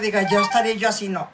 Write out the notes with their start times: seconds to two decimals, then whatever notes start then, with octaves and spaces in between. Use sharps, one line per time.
0.25 G5
0.31 A#5
0.37 D6
0.44 A#5
0.50 G5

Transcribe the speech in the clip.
diga, yo estaré yo así, no.